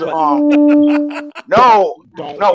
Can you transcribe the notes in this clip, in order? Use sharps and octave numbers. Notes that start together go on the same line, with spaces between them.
D4